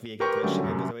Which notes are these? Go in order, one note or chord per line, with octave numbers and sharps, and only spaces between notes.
G4 A#4 B4 G5 C6 C#6
D3 F#3 G3 A3 C#4
F#2 C3